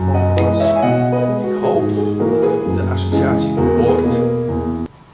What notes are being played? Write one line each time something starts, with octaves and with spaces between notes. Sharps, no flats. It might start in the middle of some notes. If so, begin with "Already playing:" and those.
Already playing: F#2
D#5 F#5
E3 G#3 B4 D#5
C#5 E5
G#5
B2 D#5 F#5
B4 D#5
G#3
F#4
G#4
G#2 F#4
G#4
E3 A#3 F#4 A#4
G#4 B4
F#2
C#3 E3 G#3
E2 F#4 A#4
G#4 B4
B2 A#3
E2